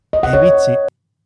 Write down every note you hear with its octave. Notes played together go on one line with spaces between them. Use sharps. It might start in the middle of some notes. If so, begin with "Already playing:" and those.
D#5
F#5
C#5